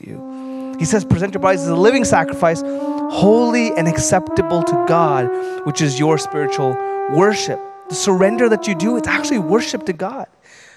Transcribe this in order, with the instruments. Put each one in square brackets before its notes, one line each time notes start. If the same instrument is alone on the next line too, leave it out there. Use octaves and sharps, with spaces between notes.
[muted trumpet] C4
C#4
C#4
D4
D#4
E4
F4
F#4
G4
F#4
F4
E4
D#4
D4
D#4